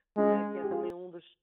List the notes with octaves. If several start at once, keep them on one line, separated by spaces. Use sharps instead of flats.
G#3 C#4 F4
G4
F4 G#4